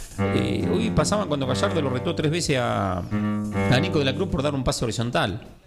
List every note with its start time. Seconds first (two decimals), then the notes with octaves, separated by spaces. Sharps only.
0.19 G2
0.60 F2
1.44 G2
3.11 G#2
3.53 G2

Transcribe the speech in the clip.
Eh, hoy pasaban cuando Gallardo lo retó tres veces a, a Nico de la Cruz por dar un pase horizontal,